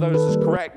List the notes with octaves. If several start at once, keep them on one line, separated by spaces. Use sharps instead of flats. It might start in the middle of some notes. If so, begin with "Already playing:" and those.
Already playing: D#3
A4 B4
G3 A#3
A#4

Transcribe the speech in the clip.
those is correct